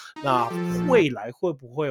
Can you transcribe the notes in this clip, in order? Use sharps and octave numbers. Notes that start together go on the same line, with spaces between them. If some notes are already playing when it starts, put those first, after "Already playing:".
D#4
F4
G4
F3 A4
A#1